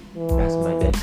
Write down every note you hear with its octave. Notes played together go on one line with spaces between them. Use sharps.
E3